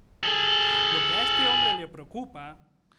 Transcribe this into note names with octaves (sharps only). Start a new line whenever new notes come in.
G#4 A4